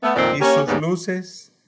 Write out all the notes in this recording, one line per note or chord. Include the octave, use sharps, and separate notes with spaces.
A3 B3
F2 A#2 D#3 C4 D5
A#3 C#4 G4
D#2 G#2 C#3 G3 A#3 B3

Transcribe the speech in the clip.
y sus luces